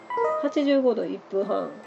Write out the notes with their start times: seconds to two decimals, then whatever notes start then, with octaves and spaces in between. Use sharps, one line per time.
0.10 B5
0.17 A#4
0.24 D#5